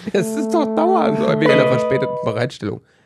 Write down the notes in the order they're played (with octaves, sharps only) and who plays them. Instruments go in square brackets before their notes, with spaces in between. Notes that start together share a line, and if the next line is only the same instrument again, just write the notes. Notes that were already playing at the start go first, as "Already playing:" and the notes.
[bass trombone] A3
[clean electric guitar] B4 D#5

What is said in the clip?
Es ist doch dauernd wegen einer verspäteten Bereitstellung.